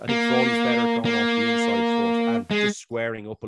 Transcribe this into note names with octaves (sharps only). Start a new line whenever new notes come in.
A#3
A#3
G#3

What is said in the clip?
I think Frawley's better at going off the inside foot and just squaring up a